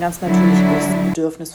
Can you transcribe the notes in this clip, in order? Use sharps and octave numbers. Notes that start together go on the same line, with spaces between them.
D3 F#3 G3 D4 E4